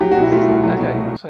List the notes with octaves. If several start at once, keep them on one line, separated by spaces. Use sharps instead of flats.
F#3 G4
F#4
B2 E4
A3 F4
C2
F#3
B2
A3